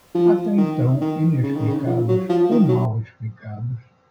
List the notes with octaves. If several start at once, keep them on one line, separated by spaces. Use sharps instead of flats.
F3
D#3
D#3
C#3
D#3
C#3
F3
F#3
F3
D#3
F#3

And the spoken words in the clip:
até então inexplicados ou mal explicados